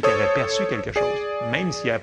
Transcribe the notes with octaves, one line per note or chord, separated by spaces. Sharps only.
A4 C5 C#5 D#6
G#4 D5